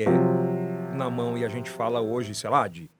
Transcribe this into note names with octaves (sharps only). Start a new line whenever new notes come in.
C3 F3 F#3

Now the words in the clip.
é na mão e a gente fala hoje, sei lá, de